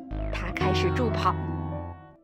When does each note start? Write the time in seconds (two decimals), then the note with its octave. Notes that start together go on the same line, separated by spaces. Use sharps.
0.11 G#1 D#4
0.61 F2 D#3 F#4